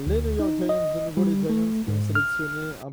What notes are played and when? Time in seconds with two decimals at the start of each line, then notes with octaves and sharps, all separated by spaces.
0.07 D2
0.39 D#4
0.69 D#5
1.17 G3
1.50 A3
1.88 G#2
2.15 F6